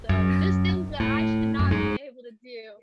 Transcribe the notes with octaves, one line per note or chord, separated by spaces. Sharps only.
F#2
A2
F#2
G#2